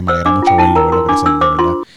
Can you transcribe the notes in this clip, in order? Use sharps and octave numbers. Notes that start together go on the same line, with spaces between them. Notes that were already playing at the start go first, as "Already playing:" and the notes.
C5 E6
D4 D6
F4 G5
E4 A5
A#4 A#5
A#4 C6
D4 D6
D4 E6
C5 D6
F4 C6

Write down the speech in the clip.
y Me alegra mucho verlo, verlo crecer, de verdad.